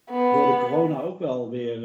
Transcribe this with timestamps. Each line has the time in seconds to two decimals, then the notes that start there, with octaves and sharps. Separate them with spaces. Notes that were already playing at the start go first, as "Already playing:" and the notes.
0.10 B3